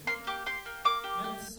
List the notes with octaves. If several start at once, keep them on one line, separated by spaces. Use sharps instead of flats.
A#3 C6
G4 D6
G4 C6
A#3
A#3 D6
G4
G4